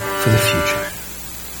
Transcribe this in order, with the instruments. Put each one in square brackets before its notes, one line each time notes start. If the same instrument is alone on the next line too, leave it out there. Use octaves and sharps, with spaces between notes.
[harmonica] G3 D4